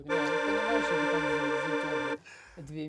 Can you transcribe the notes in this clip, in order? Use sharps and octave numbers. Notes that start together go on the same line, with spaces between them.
D4 A#4 C5 D5 D6